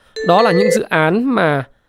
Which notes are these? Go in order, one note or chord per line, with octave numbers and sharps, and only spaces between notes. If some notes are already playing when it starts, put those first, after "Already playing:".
A4
B4
C5